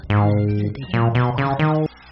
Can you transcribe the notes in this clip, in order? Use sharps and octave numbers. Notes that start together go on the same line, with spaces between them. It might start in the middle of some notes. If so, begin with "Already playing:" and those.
G#2
A#2
B2
C#3
D#3